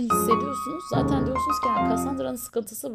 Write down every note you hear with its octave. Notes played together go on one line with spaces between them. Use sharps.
F#2 F3 G#3 D#6
C#6
F1 D#2 C#3 G#3
C6
D#6
C6
F2 C3 F3 F5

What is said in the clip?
hissediyorsunuz. Zaten diyorsunuz ki ya Cassandra'nın sıkıntısı